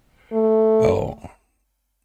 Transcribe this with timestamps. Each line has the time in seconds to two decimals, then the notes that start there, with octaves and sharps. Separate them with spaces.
0.32 A3